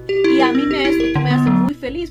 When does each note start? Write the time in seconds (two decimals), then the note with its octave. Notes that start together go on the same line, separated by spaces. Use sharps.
0.09 G4
0.24 E4
0.40 A#4
0.55 C4
0.71 G4
0.85 E4
1.00 A#4
1.15 D3
1.31 B3
1.47 F#3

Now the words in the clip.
Y a mí me, esto me hace muy feliz.